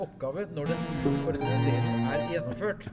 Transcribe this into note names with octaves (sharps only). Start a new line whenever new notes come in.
E3 A#3
C#3
A#2 G5 A#5
D5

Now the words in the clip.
oppgave når den utfordrende delen er gjennomført?